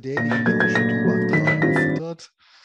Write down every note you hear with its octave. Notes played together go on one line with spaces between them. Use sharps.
A#2 A#6
A6
F#3 A3 G#6
G#6
A#2 A#6
F#3 A3
D#3 B6
B6
G3 C4 F4 A#6
A6